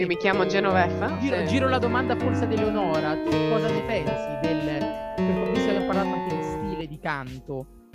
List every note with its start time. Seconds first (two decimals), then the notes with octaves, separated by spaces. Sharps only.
0.14 A4
0.24 G4
0.33 D#3 F#4
0.58 F#4
0.70 F#2
0.83 F#4
1.08 F#3
1.46 F#2
1.83 D3 D#4
1.90 F#4
1.98 D#4
2.08 D#4
2.20 G2 C4
2.32 D4
2.57 A3 D4
2.82 F#4
2.94 D#4
3.26 A4
3.32 D#3 A#4
3.69 C3
4.06 A3 D5
4.44 D#4
4.81 A3
5.18 F#3
5.37 A4
5.46 A#4
5.55 C4 C5
5.80 F#5
5.93 F#3
6.05 A5
6.30 D#3